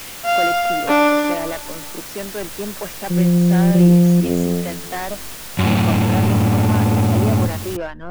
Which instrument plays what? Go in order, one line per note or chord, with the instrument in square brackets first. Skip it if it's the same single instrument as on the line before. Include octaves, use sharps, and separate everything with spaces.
[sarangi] F5
D4
[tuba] F3
F3
F2
[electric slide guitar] F#2 A2